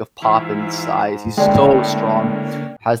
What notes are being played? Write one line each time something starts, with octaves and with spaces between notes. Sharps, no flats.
G#2 E3 E4 F4
A2 D3 G#3 A#3 C#4 D5 G5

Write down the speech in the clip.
of pop and size. He's so strong, has